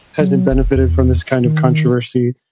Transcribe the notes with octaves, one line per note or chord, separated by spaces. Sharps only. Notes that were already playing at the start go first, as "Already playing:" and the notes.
F#3
F1
E2
D#3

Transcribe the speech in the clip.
hasn't benefited from this kind of controversy